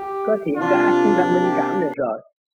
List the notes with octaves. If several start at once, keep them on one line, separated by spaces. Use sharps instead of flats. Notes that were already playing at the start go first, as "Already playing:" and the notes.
Already playing: G4
C3 A#3 D4 F4
G4